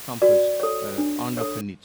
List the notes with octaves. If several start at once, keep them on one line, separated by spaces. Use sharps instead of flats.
F#4 D5
A4 C#5
D4
A4 C#5